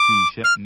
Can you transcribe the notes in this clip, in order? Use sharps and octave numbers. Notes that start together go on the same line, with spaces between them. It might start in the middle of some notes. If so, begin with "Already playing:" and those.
Already playing: D6
F6